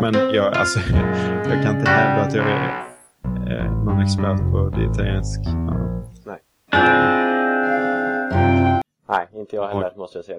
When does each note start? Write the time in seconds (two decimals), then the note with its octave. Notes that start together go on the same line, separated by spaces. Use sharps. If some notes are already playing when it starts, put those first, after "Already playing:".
0.13 C4
0.54 F4
0.93 F#2 A#2 G#3
1.45 C#3 D4
1.86 G3 F#4
2.38 B1
3.24 B1
3.60 A1
3.89 G2
4.18 G2
4.39 F1
4.73 A1
5.06 G#1
5.46 E2
5.72 A#1
6.73 C4 D4 E4 F4 G#4 D#5
7.66 F5
8.30 F#2 C3 F4 G5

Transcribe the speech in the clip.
Men jag, alltså, jag kan inte hävda att jag är eh, någon expert på det italiensk. Ja, Nej. eh, Nej, inte jag heller måste jag säga.